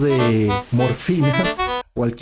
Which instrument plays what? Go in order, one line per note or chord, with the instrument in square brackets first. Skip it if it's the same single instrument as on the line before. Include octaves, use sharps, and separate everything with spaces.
[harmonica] E4
A3 D4
B3
A3
D4
E4
A3 D4
F#4
B3